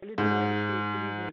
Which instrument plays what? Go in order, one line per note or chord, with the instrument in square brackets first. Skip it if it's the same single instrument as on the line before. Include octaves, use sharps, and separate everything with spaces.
[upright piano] G#2